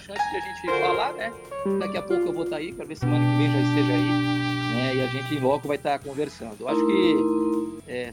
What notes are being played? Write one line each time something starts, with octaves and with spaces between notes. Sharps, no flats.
G#5 A#5
D3 F4 F#4 A#4 C5
C#5
G3
D5
F4
B2 D4 G4
A3 D#4 E4 A#4 A#5 C6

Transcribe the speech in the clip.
chance de a gente falar, né? Daqui a pouco eu vou estar tá aí, quero ver semana que vem já esteja aí, né? E a gente em loco vai estar tá conversando. Eu acho que é,